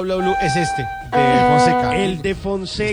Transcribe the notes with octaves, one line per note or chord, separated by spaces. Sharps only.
G5
B3